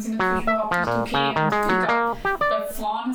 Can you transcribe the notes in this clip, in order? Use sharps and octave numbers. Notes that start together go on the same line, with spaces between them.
F#3
E5
F3
A#2
C#3
D#3
G#3
F#3
A#3
G4
D5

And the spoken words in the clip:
sind natürlich überhaupt nicht okay. Und ich glaube, bei Frauen